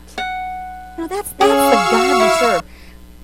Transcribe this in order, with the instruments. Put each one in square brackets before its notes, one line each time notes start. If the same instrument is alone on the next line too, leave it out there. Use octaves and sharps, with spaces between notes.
[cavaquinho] F#5
[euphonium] C#4 [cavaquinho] G#4 [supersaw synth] F5 C#6 E6
[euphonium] F#4
[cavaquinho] E4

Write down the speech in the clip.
You know, that's, that's the God we serve.